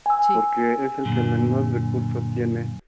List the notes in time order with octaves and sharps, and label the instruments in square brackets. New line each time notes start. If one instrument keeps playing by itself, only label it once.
[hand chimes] G#5 E6
[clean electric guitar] F#2 A#2 D3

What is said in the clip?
porque es el que menor recurso tiene